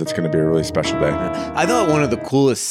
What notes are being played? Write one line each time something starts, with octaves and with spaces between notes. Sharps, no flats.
D#3 D#4
E1
E1
D#2 E4
D#2
D#2
D#2 E4
E1
D#4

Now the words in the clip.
It's going to be a really special day. Yeah. I thought one of the coolest